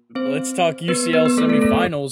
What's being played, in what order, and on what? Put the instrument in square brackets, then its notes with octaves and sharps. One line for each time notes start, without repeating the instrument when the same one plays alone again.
[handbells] C4 C5
B3 B4
B3 B4
B3 B4
A3 A4
A3 A4
A3 A4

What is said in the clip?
let's talk UCL semifinals.